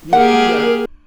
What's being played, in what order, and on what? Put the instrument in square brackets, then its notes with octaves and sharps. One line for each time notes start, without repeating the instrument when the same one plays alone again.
[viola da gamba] A#3 G4 G#4 [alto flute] A#4 [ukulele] F#5